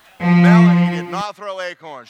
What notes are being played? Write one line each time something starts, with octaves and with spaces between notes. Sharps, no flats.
F3